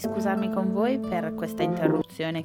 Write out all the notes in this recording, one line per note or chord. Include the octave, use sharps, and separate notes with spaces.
A3
F3
D#3